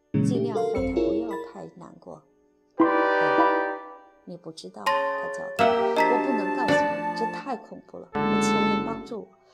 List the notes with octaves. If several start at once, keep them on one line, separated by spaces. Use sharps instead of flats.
A#2 C#3 E3 G#3 C#4
D4 G4
F#4 A4 A#4 F5 C6
G#1 F#2 C4 C5 E6 C#7
E4 F4 G#4 A#4 C#5
A#4 B5 A6
D#4 E4 G4 B4 D5 C6
E4 F5 B5
C#3 C#5 A5 C6 A6 A#6
A#3 G4 A#4 E5 F#5 A#5 D6 E7
F3 D4 F#4 G4 D#5 A5 A#5 B6
A3 D4 D5 C#7
F#1 D3 G#3 A4